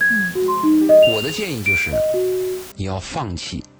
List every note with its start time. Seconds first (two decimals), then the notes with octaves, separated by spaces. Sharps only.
0.01 G#6
0.35 F#4
0.48 C6
0.63 D#4
0.89 D#5
1.03 F7
1.66 D7
1.92 D#5
2.14 F#4